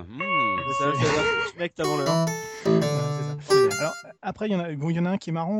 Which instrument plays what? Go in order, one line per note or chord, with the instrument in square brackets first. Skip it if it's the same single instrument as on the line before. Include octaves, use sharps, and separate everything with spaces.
[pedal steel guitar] C#5
C#5
A#4
[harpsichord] F#4
E3
A4
A1
D3
G4
F5